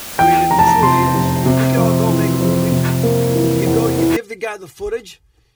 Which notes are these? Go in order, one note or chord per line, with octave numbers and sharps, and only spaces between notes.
E2 G5
F1 A#5
A5
A#5
C3 C6
F1
C3
F2
E3
F2
C3
A#3
E3
E2
E3